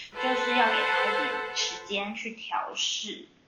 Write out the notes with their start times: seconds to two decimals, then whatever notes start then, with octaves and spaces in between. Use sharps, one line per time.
0.14 A4 B4 C5 F#5 A5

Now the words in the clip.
就是要给他一点时间去调试，